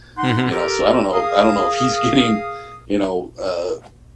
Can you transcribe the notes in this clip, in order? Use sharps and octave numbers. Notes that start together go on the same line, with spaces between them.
D#4 F#5 C6
G4 A4 A#4
G#4 A#4 F5 D#6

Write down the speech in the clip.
Hmm you know so i don't know i don't know if he's getting you know uh,